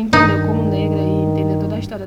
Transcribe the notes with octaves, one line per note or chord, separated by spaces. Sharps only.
G2 D#3 D#4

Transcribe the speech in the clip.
entendeu como negra e entendeu toda a história